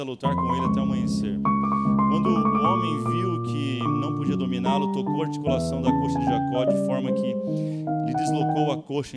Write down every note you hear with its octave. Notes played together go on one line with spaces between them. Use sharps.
F2 B5
C6
B5
C6
C#2 C#6
C#2
C#2 C#6
D6
C#6
C#2
C6
A3 C#6
D6
C#6
D6
A#2 C#6
A#2 D6
A#2
D6
D3 C#6
F#2
G3 A#5
D3 A5
E2 E5
C#3 A5
G#5
C#3 G5
D#5
G3 D5
G#3 C5
D#3
D#3 F5
F#5
D#3
F#5
G5
F#5